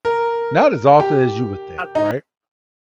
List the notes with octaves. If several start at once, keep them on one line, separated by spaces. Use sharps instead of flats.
A#4
G4
D#4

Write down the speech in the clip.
Not as often as you would think, right?